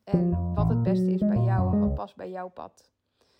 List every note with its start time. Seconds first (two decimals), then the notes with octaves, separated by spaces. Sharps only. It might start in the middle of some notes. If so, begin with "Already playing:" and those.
0.13 F3
0.32 F2
0.58 A1
0.71 A#2
0.87 F#3
1.21 G#3
1.36 A#2
1.58 F#2
1.73 G#3
1.86 C#2